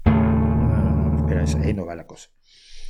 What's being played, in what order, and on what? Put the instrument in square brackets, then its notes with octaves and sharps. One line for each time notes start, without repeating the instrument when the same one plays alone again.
[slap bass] D#2 A2 C#3 A3